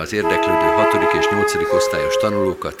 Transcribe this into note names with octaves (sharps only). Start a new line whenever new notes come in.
E4 G#4 A5
C5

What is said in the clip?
az érdeklődő 6. és 8. osztályos tanulókat